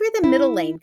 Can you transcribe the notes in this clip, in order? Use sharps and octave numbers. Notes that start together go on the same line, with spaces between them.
E4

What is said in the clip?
where the middle lane